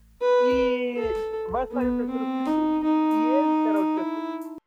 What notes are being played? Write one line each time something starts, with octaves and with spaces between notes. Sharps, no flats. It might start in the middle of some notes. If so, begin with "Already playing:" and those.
B4
A4
B3
C4
D#4
D#4
E4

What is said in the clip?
E vai sair o terceiro filme e ele será o diretor.